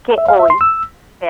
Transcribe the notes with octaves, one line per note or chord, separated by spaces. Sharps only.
E5
F5
E5
C6
E6